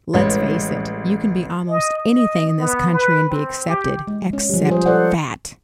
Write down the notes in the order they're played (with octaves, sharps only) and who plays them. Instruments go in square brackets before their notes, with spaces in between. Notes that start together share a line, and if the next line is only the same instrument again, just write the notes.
[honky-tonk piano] A1 [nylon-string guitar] G3 G#3 C#5
[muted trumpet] D#5
D#5
B3
B4
C4
G4
[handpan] G#3
C#4
F3 G3
G#4 C5
A4 C5 D5 F#5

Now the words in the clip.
Let's face it, you can be almost anything in this country and be accepted, except fat.